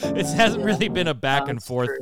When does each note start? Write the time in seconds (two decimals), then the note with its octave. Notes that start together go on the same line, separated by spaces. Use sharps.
0.03 F#2 C#3 F3 A3 D4 D5
0.24 F#5
0.46 E2 C3 F3
0.88 B2 F#3 A#3